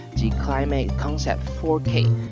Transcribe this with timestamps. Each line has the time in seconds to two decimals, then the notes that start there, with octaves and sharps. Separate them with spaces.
0.16 C2
1.86 A#2